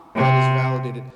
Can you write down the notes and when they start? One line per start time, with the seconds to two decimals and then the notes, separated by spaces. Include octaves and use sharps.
0.17 C3